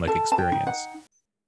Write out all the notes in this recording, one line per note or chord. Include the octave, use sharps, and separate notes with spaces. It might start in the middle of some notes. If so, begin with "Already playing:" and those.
A4 A5
A5
G5
D#4
F#5